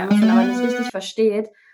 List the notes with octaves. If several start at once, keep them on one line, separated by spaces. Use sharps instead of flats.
G#3
A3
A#3
B3